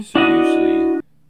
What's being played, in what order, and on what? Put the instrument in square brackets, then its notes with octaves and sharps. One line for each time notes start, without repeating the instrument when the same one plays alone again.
[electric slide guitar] D4 F#4 D#5 [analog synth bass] E4